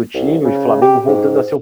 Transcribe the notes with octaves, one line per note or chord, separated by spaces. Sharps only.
C2
C#3
G4
G#2